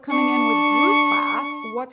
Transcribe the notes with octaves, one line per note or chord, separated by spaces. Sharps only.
D4 C#6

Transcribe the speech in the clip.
coming in with group class, what's